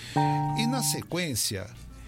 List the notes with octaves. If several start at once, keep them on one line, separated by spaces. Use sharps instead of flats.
D3 G5 A#5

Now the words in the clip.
E na sequência,